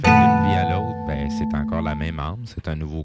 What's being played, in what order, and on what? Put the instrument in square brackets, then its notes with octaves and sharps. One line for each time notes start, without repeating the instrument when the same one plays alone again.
[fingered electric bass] F#2 A#2 D#3 [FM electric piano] A3 A5 [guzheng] B3 B4